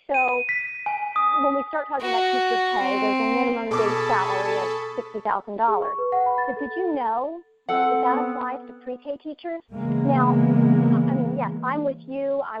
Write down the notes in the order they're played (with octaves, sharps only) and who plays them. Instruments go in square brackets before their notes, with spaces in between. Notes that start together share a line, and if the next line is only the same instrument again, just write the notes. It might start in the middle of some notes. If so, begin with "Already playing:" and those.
[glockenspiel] D#7
B6
G#5
D#6
[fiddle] F#4
C4
[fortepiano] B2 D6 [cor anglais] G#4 [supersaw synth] A4 [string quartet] A5 B5 C#6
[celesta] G#4
C#6
B4
F#5
B5
A6
A4
[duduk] C4 [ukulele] A4 F#5
[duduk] B3
[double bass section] C#3 E3 G#3 A#3 B3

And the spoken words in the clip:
so when we start talking about teacher pay, there's a minimum base salary of sixty thousand dollars. But did you know that that applies to pre-K teachers? Now, I mean, yes, I'm with you. I